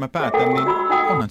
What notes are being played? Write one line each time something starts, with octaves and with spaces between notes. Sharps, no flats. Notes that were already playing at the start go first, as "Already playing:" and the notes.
G#4 C#5 E5
A4 A#4 F#5 G5
G4 E6
F#4 D5 B5 C6 E6
D#4 D5 F#5 G5 D#6
A4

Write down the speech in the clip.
mä päätän, niin onhan